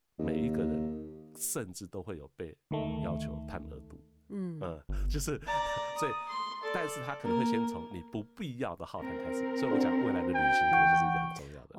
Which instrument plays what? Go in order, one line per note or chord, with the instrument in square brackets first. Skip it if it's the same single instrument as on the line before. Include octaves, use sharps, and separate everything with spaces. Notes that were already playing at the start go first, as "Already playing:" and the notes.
[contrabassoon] D#2
[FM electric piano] D2 D#3 A3
[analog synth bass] G1
[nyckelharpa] D5 A#5
D#6
C6
A4 D5
A#3 A#4
[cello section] C4 A#4
[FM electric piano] D4 F#4 C5
[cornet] G5
[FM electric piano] E3 F#5 C#6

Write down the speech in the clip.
每一个人。甚至都会有被要求碳额度，嗯。嗯，就是所以，但是他可能会先从你不必要的耗碳开始，所以我讲未来的旅行可能就是一个很重要的。